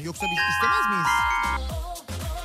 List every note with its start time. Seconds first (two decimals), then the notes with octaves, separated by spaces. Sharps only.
0.20 G#5 D#7 G7
0.36 C6 G6 G#6 A#6 E7 F7
0.60 C6 D6 F6 A#6 B6
1.05 A#5 B5 F6 B6 C7 G7
1.31 C#7